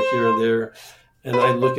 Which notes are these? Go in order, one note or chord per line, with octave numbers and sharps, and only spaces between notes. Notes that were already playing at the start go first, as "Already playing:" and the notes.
Already playing: C5
B4
C5
C5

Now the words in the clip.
here and there. And I look